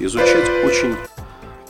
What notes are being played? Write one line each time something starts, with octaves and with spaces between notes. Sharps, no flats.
F4 B4 C5 D5